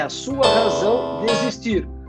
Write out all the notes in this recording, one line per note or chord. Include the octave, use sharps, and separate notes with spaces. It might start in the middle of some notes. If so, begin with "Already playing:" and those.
E2 A3 C5 A5
D#3 C#4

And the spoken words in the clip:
a sua razão de existir,